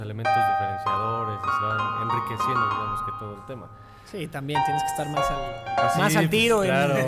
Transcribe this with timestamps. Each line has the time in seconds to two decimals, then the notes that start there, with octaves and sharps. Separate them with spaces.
0.25 D#5 G5
0.86 C6 D#6
1.44 D#6
1.48 C#6 F6
1.70 F6
1.79 C6 D#6
2.10 A#5 C#6
2.40 C6 D#6
2.55 C#6 F6
2.71 C6 D#6
4.55 G5 A#5
5.17 C#5 F5
5.66 G5
5.78 C#5 F5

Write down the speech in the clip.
elementos diferenciadores y se va enriqueciendo, digamos, que todo el tema. Sí, también tienes que estar más al, Así, más al pues, tiro, en- claro, en